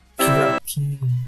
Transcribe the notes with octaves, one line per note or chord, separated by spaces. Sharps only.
C3 G3 C4 E4 E5